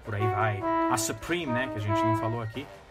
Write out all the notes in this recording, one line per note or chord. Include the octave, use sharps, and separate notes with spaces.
F#4
E4
D#4
E4